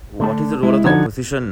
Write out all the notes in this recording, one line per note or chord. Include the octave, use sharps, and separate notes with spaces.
D3 A3 A5
G#3 E4
D3 F3 D#4 F#4 G#6